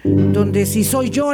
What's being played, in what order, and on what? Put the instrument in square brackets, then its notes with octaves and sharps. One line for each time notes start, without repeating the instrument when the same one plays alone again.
[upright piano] G2 D3 F#3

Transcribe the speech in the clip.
donde si soy yo